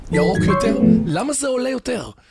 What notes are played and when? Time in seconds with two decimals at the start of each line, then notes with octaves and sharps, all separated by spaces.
0.10 D#2 F3 A4 B6
0.35 F2 G#2 D#3 F#3 G#6
0.48 C#5 C6 C#6 E6 G6 C7
0.62 G3 G#3 C#4
0.80 G#2 C3 F3 G#3 A3 B3
0.96 D#2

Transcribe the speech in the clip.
ירוק יותר? למה זה עולה יותר?